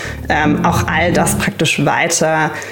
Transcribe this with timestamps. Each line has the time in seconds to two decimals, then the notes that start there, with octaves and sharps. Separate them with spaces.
0.05 D1
0.43 B2 F3 A3
0.69 F2
0.87 B1 F2
1.06 F#1 A2 F#3
1.25 C#2 G#2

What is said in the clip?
Ähm, auch all das praktisch weiter